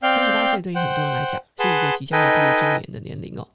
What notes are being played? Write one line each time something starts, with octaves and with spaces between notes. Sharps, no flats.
C4 D5 F5 G5 F6 G6
C5 F#5 G5
G#4 B4 F#5 A5 C6
D#4 A4 B4 D#5 G5 G#5